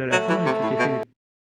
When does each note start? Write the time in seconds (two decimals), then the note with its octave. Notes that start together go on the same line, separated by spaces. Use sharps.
0.12 F#3 A3
0.29 E3
0.46 C3
0.63 A2
0.79 B2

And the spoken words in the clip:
à la fin et tu t'es fait